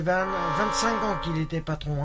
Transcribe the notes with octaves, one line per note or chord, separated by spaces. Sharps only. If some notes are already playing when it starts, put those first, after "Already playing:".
C#4 A4 A#4 C5 D5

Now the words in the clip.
20 25 ans qu'il était patron.